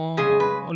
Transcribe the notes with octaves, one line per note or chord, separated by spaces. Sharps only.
C#3 G#3 G#4
B4